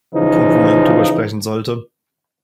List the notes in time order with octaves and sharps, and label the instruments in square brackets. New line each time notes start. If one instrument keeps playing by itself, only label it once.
[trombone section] C#3 E3 F3 D#4